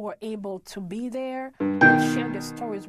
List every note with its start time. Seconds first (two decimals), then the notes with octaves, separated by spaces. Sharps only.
1.60 G2
1.81 B2 D#3 G5